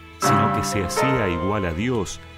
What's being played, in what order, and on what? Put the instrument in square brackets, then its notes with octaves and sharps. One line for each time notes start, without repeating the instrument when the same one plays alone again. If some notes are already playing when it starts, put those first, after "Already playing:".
[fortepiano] G2 C#3 G3 [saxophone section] C#4 D4 [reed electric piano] F5 E6
[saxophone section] C5
[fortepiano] A4 A#4 D#5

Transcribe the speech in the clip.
sino que se hacía igual a Dios,